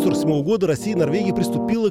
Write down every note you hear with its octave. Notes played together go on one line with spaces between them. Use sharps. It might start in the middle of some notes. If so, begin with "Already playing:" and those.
Already playing: E3 G3 A#3 D4
A#2 G3 A#3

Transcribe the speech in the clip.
1947 года Россия и Норвегия приступила